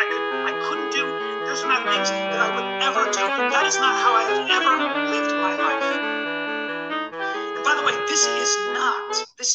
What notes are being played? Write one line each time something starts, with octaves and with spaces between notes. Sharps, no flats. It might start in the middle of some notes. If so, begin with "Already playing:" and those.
Already playing: G#4
E3
C3
E3
A2
E3
A2
E3
A2 E4
A#3
E3 G#3
G3
A2
E3
B2
B2 A3
G#3
G3
C#4
A2 B3
C#4
E3 G4
G4
A2
E3
C3 G#4
D#3 F#4
E4
C3 D#4
D4
C#4
D#3 D4
A2
E3
A2 D4
C#4
E3 C#4
D4
A2
E3
A2
E3
A2 D#4
E3
G4
A2 G#4
E3
A#2
A#2
B2
B2 A4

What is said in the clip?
I could I couldn't do. Those are not things that I would ever do. That is not how I have ever lived my life. And by the way, this is not this